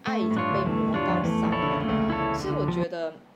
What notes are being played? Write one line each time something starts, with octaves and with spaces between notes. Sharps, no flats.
A3
G2
A2
G2 D4 F4 C#5
D2 D3
E2 E3 A3
G2 G3 D4 F4 C#5
F2 F3
E2 E3 A3
A#1 A#2
E4 A4 C#5
D3
C#3
A#2 A3
C#2 C#3
E4 A4 C#5
D3
F3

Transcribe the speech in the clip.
爱已经被磨到少了，所以我觉得